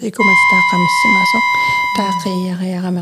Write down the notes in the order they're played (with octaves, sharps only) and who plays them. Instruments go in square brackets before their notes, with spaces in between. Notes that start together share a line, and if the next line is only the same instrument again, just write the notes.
[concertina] B5 [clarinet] C6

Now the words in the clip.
икумат таақамиссимасо таақияриарами